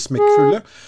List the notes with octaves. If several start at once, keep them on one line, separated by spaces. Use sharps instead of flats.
G#4